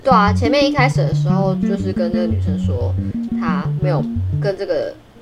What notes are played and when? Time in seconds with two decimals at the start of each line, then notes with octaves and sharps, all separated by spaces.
0.11 F#3
0.27 F#2
0.45 D4
0.61 D4
0.78 D3
0.95 D3
1.12 D3
1.29 F#3
1.46 F#3
1.63 A3
1.80 G2
1.96 A3
2.13 A3
2.30 F#2
2.47 F#3
2.64 F#2
2.81 F#2
2.98 G2
3.14 A#3
3.31 A#3
3.48 F#3
3.65 D3
3.82 D3
3.99 A#3
4.16 F#2
4.33 D3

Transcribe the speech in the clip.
对啊，前面一开始的时候就是跟这个女生说他没有跟这个